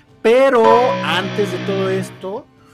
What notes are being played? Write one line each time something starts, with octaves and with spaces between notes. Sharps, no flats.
B1 D#4 C#5 B5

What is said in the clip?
Pero antes de todo esto,